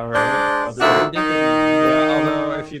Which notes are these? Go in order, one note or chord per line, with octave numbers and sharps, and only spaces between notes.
G#3 D4 C5 D5
D2 D#3 F3 D4 F#4 E5
D#3 D#4